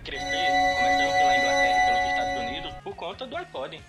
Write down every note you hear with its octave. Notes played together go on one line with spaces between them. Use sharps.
C#4 F#5 B6